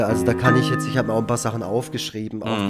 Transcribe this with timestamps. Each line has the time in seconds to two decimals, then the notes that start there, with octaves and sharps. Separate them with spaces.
0.09 F2 F#4
0.45 D#3 C4 D#6 A6